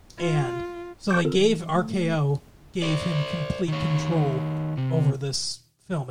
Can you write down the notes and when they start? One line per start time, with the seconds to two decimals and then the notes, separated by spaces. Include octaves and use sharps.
0.18 F4
1.11 G5 A5 C#6 D6 G6
1.25 C4 F4 A4 A#4
1.39 E3
1.74 A3
2.82 C5 D5
3.68 D#3 C#5
4.77 C3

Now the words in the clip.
and so they gave RKO gave him complete control over this film.